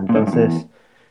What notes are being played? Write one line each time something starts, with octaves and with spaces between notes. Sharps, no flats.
A#2
D3
G#2
G2
E2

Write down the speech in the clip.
Entonces,